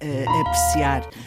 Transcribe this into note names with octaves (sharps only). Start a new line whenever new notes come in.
A#2
A#5 B5
D#2 F5
A4 C#5